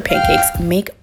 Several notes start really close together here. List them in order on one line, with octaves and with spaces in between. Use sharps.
F5 F6 G5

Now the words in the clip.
pancakes, make